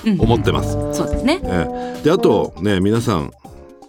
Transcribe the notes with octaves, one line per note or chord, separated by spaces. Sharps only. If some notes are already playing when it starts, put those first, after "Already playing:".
G#1 D#2
D3
C#4
F3 B3
A#3